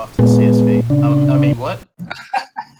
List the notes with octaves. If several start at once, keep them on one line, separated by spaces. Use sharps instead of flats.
A#2 G#3 B3
C#3 D4